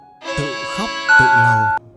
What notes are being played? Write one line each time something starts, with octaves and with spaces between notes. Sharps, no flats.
E4 C#5
A5 F6 F#6